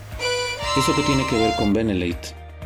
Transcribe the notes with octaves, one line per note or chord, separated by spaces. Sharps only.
B4 F#6 D7
D5 A#5 C6 E6
F5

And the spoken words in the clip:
¿Eso que tiene que ver con Benelate?